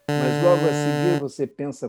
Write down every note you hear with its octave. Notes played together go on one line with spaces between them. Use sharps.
D3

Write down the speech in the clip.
mas logo a seguir você pensa